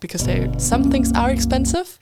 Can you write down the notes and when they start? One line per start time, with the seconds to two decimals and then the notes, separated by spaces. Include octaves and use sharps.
0.19 G1 B2
0.71 C2 F#2 A#3 C#4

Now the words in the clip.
because they some things are expensive,